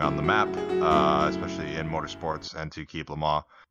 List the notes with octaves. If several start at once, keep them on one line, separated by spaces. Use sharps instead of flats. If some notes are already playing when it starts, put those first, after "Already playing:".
F#2 C#3 F#3 A3 C4 E4
F#3 F#4
F#3 F#4
G#4
F#3 F#4
F#2 C#3 F#3 A3 C4 E4
E4